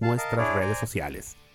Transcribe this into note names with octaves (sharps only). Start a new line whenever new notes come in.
F5 A5
A#4 D#5 F5 A5
D4 E4 G#4 C#5 D5
C5 D5 G#5 A#5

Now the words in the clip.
nuestras redes sociales.